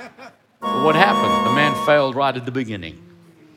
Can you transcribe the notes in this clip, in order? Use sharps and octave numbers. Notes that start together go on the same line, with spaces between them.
D#2 B2 G#3 A#3 A#5 C#6